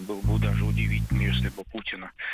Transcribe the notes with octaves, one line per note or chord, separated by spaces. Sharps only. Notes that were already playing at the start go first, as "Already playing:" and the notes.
A1
B1